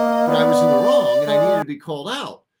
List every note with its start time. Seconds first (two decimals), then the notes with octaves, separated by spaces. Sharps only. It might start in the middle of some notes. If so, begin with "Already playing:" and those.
Already playing: A#3 D#5
0.28 B3 D5
1.27 G#3 D5